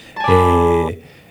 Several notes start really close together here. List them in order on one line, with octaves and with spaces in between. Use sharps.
A5 G#5 D5 B5